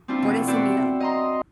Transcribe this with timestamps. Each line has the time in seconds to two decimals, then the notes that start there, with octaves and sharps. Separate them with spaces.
0.08 C4 D4 E4 F4
0.22 B2 E3
0.47 C4 E4 F#4 C5 D5 E5
1.00 D#5 A#5 C6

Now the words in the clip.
por ese miedo?